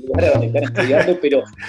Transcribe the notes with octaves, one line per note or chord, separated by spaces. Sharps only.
F#2
A#2